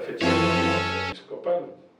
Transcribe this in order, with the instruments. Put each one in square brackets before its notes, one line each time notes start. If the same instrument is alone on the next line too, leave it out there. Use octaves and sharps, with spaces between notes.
[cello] F#2 A4 [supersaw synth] E3 F3 C4 [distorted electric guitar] C#4 C#5 [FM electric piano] E4